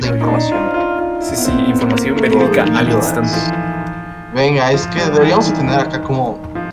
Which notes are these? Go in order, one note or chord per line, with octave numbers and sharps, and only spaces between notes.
C#4
D#4
D4
F4
F4
F4
E4
B3
C4
B3
A#3
A3
F3
D#3
E3
E3
F3
F3
G3
E3
D#3
D#3
F3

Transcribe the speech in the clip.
la yo, información. Sí, sí, información verídica al instante. Venga, es que deberíamos de tener acá como